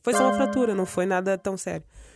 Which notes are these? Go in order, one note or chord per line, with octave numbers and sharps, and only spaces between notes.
G#3 D5 F5 C6 G6